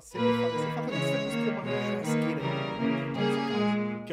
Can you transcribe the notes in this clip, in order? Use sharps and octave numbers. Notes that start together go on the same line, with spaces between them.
A#2 A#3 B4
D#3 A#3
C#3 E3 G#3 C#5
D#3 A#3
B2 G#3 C#5
D#3 A#3 B4
C#3 E3 G3 A#4
C#3 E3 A#3
C#3 G3 A#3 G#4
A#2 G#3